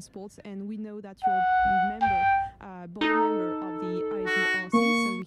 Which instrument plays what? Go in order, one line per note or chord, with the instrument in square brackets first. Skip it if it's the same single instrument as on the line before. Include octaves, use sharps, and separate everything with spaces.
[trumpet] F#5
G5
[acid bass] D#4 [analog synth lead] A4
[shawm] F#4
[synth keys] A#3 [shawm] C#6